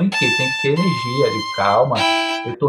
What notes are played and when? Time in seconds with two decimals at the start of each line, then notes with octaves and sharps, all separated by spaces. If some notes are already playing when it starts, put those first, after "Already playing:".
0.12 A5
0.76 C6
1.95 E4 G5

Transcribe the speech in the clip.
em que? Tem que ter energia. Eu calma, eu estou